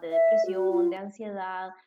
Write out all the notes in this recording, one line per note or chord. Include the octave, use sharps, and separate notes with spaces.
E5
F#4
F4